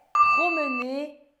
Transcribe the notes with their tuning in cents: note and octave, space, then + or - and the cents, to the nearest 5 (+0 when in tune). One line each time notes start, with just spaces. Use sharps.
D6 +15